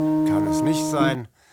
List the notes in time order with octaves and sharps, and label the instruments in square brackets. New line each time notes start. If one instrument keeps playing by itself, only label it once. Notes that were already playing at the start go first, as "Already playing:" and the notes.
Already playing: [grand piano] D#3 [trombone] D#4
[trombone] D#4
[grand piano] D#3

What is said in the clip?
kann es nicht sein.